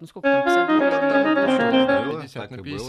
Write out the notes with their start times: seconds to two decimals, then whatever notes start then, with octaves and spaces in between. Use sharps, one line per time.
0.24 C#4
0.46 F4
0.69 D#4
0.80 C#4
0.91 C#4
1.02 C#4
1.13 C#4
1.25 D#4
1.36 C#4
1.47 C4
1.59 A#3
1.72 C4
1.88 C#4